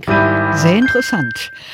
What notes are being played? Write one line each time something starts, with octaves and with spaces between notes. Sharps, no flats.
G#1 G3 E4 G4 G6 D#7
G6 C7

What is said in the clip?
kriegen. Sehr interessant.